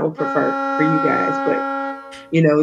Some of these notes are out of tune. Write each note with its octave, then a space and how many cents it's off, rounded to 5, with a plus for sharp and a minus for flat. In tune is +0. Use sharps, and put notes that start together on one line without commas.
C#4 -20 A#4 +0